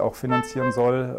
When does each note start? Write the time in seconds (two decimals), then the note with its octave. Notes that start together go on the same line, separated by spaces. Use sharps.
0.30 A4
0.60 C5